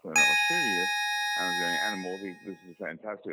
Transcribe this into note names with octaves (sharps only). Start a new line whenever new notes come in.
G#5 A#6 D#7